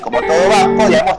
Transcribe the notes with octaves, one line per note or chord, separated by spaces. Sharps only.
A#4
D3 G3 A#3 G4 A4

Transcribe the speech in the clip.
como todo banco, digamos,